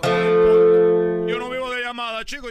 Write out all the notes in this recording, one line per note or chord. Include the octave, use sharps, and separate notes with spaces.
F3 A3